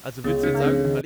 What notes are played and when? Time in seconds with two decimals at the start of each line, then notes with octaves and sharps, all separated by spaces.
0.24 C#2 B3
0.43 C#4 D#4
0.54 C#2
0.63 C4 D4
0.84 D#3